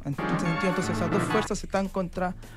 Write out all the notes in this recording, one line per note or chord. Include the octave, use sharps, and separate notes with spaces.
D#3 F3 G3 G#3 C#4 D4
C#5 F5 A5 C#6
D4 F#4
G#2 A3
B2 D#3 F3 D4 E4
F#5 G#5 A5 B5 C#6 D#6